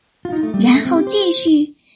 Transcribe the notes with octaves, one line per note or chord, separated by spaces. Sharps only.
F4
D#4
A3
G3
A3
A3
C4
G4
C5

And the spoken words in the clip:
然后继续